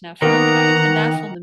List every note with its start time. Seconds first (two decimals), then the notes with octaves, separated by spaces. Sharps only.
0.22 D#3 A#3 B3 F#5 A#5